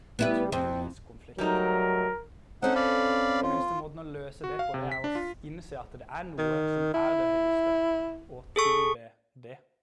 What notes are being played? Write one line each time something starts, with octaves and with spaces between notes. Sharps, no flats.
G3 B3 E4 B4
F2 C4
F#3 G3 A3 D#4 A#4
C4 C#4 D#4 A4 F#5
D5 F5 B5
F4
F#4
F5
C3
B6
D4
F4
D#3
E4
G#4 A4 C#6